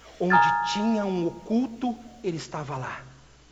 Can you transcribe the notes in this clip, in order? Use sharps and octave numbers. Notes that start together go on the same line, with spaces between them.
G#5 A#5 D#6 F6 G#6 A6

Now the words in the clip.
onde tinha um oculto, ele estava lá.